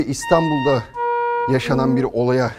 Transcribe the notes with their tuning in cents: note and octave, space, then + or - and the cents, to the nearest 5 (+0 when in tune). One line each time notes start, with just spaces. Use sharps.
A#5 -10
A#4 +40
A#3 +35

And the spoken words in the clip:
İstanbul'da yaşanan bir olaya